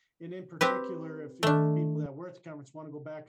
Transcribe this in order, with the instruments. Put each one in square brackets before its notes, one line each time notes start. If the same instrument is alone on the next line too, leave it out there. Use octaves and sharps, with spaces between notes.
[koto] C4 G4 B4
[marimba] D#3 [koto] A3 D4